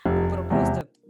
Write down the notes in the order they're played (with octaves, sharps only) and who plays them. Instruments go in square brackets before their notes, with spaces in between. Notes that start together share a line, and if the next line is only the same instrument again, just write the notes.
[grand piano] F1 [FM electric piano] F3
[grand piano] E2 C3 [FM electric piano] G#3